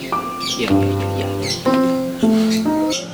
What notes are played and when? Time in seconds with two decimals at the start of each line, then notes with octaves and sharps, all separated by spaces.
0.12 D6
0.70 G2
1.66 C4
2.23 A3
2.65 D#4